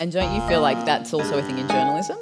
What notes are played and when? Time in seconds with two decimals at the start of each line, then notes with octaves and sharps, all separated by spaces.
0.21 D#1 C#2 A#2
0.48 E3 A#3 D#5
1.19 G2 G#3
1.70 D#3 G#3 F#5 G#5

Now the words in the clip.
And don't you feel like that's also a thing in journalism?